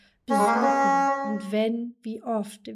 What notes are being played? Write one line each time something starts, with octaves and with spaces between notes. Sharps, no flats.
C#4
G#3
A#3
B3
C#4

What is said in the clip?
besuchen? Und wenn, wie oft?